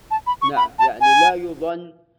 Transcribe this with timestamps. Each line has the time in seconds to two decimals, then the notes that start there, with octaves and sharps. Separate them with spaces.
0.11 A5
0.27 B5
0.42 C#6
0.57 B5
0.79 A5
1.01 G#5